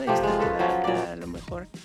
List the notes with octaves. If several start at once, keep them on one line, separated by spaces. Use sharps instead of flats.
C3 F3 A3 G4
G#3 F4
C#4 A4 B4
F3 F#3 C#4
A#2 D5